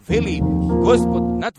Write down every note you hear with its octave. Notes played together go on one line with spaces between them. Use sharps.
F1 D#2 D#3
F1 D#2 D#3
A#2 F3 A#3
A#2 F3 A#3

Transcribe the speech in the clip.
veli gospod nad